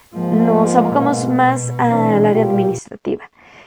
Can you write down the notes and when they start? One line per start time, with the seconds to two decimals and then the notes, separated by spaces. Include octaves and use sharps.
0.14 G#2 F3 G#3 A#3
0.96 B2
1.88 E3 C4 D4
2.31 A#2 F4 G4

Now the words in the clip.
nos abocamos más al área administrativa.